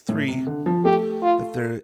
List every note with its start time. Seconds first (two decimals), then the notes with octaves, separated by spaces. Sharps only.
0.09 A2
0.28 C3
0.47 D3
0.66 F3
0.85 A3 G4
1.23 F4